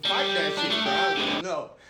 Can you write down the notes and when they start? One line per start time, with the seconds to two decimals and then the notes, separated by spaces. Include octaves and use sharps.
0.05 G3
0.58 D4
0.71 A3
0.86 G4
1.17 D3 G#3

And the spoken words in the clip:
fight that shit, bro. I was like, no.